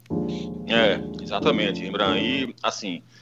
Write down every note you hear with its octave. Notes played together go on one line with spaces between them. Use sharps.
D#2 D3 F3 G#3
D#2 D3 F3 G#3
F2 D3 F3 A3 C#4
F2 D3 F3 A3 C#4